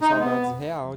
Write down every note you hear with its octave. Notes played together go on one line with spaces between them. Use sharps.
D#4
G#3
B3